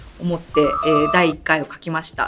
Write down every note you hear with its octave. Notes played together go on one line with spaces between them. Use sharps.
D6
E6
D#6
E5
D6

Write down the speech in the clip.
思って、えー第1回を書きました。